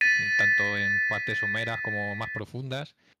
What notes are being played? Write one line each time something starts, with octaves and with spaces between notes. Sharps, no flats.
A6 B6 D#7